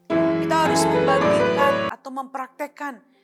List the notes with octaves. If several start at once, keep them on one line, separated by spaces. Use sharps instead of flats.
F#2 E3 G#3 E4
F#2 E3 G#3 G#4
A4
B4
C#5
A2 F#3 D5
B4
C#5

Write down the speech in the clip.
Kita harus membagikan atau mempraktekkan